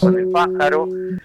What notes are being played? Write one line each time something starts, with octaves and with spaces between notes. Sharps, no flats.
F#3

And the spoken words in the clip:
con el pájaro,